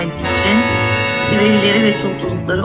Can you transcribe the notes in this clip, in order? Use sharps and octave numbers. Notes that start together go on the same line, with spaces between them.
B3 A4 C#5 A#5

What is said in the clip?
ettikçe bireyleri ve toplulukları